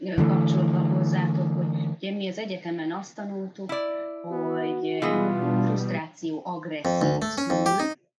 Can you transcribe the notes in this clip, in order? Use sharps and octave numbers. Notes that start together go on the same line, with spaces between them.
D3 E3 G3 A3
E4 D5
B3 F#4
B2 E3 G3 G#3 B3 F4
D4
F2
D2
A3
C#4
F2
G4
D#4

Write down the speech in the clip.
kapcsolódva hozzátok, hogy ugye mi az egyetemen azt tanultuk, hogy a frusztráció agressziót szül,